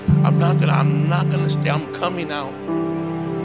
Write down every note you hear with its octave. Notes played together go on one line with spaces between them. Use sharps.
D3 F3 G3